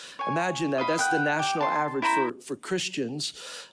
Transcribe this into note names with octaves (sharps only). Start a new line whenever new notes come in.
C#5 G#5
D#5 F5 B5
F#5 G5
G4
A5 C6
E4 C5 A#5 B5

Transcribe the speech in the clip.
Imagine that. That's the national average for, for Christians.